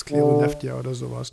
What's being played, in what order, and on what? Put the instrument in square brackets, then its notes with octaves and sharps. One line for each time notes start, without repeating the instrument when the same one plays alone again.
[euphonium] D3